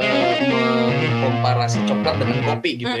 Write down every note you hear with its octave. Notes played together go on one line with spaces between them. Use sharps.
G#3
C#4
F4
D#4
C#4
A#3
C#3
D#3
A#2
G#2
F2
G#2
A#2
C#3
A#2